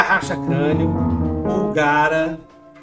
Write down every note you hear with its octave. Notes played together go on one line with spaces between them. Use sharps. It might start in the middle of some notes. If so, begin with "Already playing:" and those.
C#3
E3
F#1
E2
D#3
G#3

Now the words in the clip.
racha crânio. Ulgara.